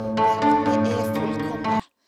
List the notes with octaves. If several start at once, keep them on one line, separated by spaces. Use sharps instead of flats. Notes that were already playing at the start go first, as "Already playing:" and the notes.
Already playing: A2
A3
D4
A2
A2
D#3
D#3
A3